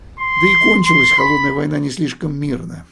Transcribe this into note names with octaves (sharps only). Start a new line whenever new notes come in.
C6
C6
B5